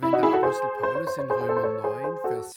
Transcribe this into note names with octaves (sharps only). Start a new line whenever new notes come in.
E4
D#4 F#4
E4 G#4
F#4 A4
G#4 C5
C5
C#5
C5
C#5
G#4 C5
G#4
A4
C5
A4 C#5
G#4 C5
G#4 C5
F#4 A4